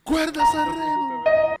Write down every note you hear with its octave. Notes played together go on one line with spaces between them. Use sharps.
A#5
D#5